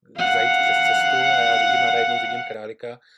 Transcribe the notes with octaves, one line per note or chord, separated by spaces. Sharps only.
F5 F#5